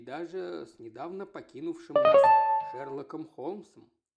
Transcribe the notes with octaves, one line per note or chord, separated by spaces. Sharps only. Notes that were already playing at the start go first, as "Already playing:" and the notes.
D5
D#5
C#5
A5